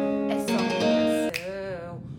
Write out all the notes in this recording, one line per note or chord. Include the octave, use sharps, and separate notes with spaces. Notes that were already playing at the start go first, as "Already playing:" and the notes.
Already playing: G#3 C#4
F#3 A#3
F#3 A#3
F#3 A#3
A#3 D#4